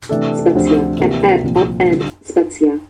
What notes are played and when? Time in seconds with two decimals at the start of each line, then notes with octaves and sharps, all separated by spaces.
0.09 C3 E3 A3 D4 A4
0.54 D2 D3 F3 C4 G4
0.99 C3 E3 A#3 D4 G4
1.44 C2 A#2 F3
1.88 D3 G3